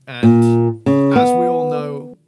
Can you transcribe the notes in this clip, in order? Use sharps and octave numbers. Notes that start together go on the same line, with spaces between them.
A#2
C#3
B3